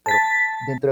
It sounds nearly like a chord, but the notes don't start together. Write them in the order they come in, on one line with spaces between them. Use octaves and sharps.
A5 B6 A6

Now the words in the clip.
pero dentro